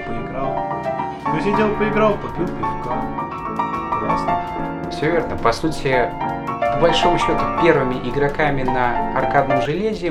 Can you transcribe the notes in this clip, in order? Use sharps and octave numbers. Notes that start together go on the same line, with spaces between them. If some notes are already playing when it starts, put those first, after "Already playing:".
Already playing: D2 D5 F5
C#3 E3 G3
D2 E5 G5
G5 A#5
C#3 E3 G3 A#5 D6
E5 G5
D2 G5 A#5
D3 A3 C#4 A5 C#6
D2 A#5 D6
D3 A3 C#4
F2
D3 A3 C#4
F2 A5 C#6
D3 A3 C#4 G5 A#5
E2 A#5 D6
C#6 E6
E3 A3 C#4 C#6 E6
A#5 D6
E2 C#6 E6
A#5 D6
E3 A3 C#4
A5 C#6
F2 F5 A5
E3 A#3 C#4
F2
E3 A#3 C#4
C#2
C#3 E3 A#3 C#4
C#2 F5 A5
C#3 E3 A#3 C#4 G5 A#5
A#2 C#6 E6
D5 F5
A3 C#4
G5 A#5
A#2 F5 A5
A#5 D6
A3 C#4
C#6 E6
G2 A5 C#6
D3 G3
G2
D3 G3
A#2 G5 A#5
F3 A3 C#4 F5 A5
A#2 E5 G5
C#4 D5 F5